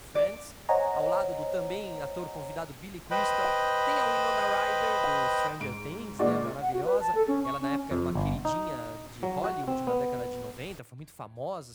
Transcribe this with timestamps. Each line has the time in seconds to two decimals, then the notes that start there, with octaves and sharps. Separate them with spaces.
0.15 D5
0.69 C5 C#5 D#5 F#5 G#5 A#5
3.11 B4 C5 D#5 G5 B5
5.60 G#2 D7
6.19 A#2 G#3 D4 F#4 D5 C#6
6.61 F#5
6.74 F#4
6.85 B4
7.00 A5
7.15 A4
7.28 C#4
7.44 C#6
7.61 C#4
7.91 F2
8.15 G1
8.45 D#4
9.23 F#3
9.44 F#4
9.68 C4
9.87 B3